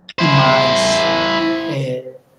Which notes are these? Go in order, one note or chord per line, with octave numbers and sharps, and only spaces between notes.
E4 C5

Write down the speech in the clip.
e mais é,